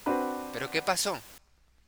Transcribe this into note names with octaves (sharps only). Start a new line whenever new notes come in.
C4 D4 F#4 B4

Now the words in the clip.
Pero ¿qué pasó?